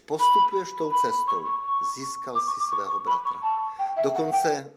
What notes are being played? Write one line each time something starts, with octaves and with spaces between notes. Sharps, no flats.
B5
B5
C#6
C#6
C#6
D6
C#6
D6
C#6
C#6
B5
C#6
A5
G5
E5
F#5
G5